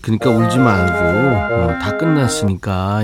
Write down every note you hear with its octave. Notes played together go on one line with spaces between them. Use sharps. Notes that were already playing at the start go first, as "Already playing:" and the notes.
A#2 F5
F3 D#5
A#2 F5
G#3
G#3
F3
G#3
A#2
C4 F5
G#3
C4
D#3